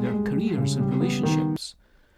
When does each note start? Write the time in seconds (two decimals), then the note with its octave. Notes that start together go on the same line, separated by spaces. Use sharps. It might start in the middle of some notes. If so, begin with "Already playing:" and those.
Already playing: G3 G#3
0.13 G#3
0.35 G3
0.58 C#3
0.79 G3
1.00 B3
1.23 D#3